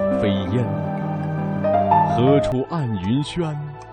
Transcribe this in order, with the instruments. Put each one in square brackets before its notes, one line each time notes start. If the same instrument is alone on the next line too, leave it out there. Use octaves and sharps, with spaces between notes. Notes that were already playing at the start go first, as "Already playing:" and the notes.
Already playing: [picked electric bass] G3 [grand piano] D5
[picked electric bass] C4
G2
G2
D#3
G2
D#3
D#3
G3
G2
[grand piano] D#5
[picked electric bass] G3 [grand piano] F5
[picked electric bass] D#3 [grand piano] A5
[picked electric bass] G2 [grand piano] F5
[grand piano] D#5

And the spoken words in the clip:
飞烟。何处暗云轩？